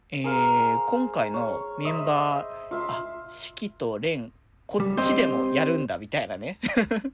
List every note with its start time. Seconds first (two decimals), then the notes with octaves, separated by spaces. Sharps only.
0.24 G#4 A#4 C5 F5
1.34 C#5
1.85 C5 D#5 E5 B5
2.71 F4 E5 C6
4.80 G3
4.97 C4 G4 C5 D#5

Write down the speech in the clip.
えー、今回のメンバー、あ、四季と蓮、こっちでもやるんだみたいなね。